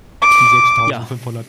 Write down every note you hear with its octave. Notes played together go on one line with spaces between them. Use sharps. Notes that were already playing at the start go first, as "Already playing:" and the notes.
D6